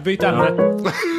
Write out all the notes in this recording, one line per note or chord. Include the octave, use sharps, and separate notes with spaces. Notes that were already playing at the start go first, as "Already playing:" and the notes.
F3 B4
A#4 C5
G#3 B4 C#5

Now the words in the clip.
Byt ämne.